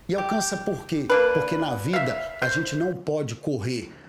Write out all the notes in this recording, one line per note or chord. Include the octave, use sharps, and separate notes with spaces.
G4
A#3 D4 B4
E5 F5
C5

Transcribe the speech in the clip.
E alcança por quê? Porque na vida a gente não pode correr